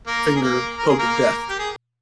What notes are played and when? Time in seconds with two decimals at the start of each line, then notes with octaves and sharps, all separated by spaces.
0.07 A#3 A#4
0.36 G#4
0.42 A#3 A#4
0.78 A#4
0.88 G#4
0.98 A#3 A#4
1.49 G4
1.59 G#4